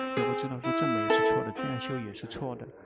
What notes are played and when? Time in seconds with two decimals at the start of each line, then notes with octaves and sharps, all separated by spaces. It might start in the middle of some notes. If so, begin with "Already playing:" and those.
Already playing: C4
0.17 G#4
0.63 E4
1.10 A4
1.56 C4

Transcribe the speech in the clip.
也会知道说这么也是错的，这样修也是错的。